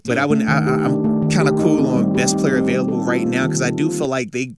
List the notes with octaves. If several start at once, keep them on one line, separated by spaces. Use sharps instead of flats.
D4
A3
D#3
G4
D4
A3
D#3
G4
D#4
C4
G3
G4
D#4
C4
G3
A4
F4
A#3
D#3
A4
F4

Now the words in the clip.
Too. but I wouldn't. I, I, I'm kind of cool on best player available right now because I do feel like they